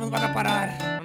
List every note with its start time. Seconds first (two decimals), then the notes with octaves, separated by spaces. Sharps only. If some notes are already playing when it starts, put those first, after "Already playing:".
Already playing: C#3
0.17 C#2 D4
0.48 B3 D4
0.79 E3 D4